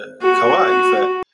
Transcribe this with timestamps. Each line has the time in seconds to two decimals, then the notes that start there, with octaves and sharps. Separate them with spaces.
0.22 F#4
0.65 F#4